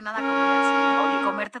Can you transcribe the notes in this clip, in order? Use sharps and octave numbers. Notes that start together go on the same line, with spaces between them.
C#4 A#4